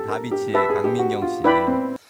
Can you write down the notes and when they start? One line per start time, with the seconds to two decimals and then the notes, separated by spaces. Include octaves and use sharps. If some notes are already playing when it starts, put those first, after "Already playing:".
Already playing: G4 A4
0.09 A#4
0.31 G4
0.54 G4 B4 E5 A5
0.69 G#4
0.84 G4
0.99 F#4
1.22 F4
1.44 E4 B4 D5 G5 B5
1.67 C4